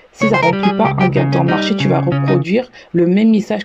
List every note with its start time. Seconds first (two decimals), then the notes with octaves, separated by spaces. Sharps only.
0.21 C#2 C#5
0.34 C5
0.43 A#4
0.53 G3
0.63 G#4
0.84 C#2 G4
1.01 G4
1.16 C#3 D#4
1.32 C#4
1.48 G3 D#4
1.80 C#3
2.12 C#3 C#4
2.28 D#4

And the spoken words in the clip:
Si ça remplit pas un gap dans le marché, tu vas reproduire le même message